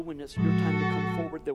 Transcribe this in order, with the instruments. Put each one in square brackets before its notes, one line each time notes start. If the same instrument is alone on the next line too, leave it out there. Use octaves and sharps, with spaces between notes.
[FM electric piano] A2 F3 G#3 [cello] F#4 A4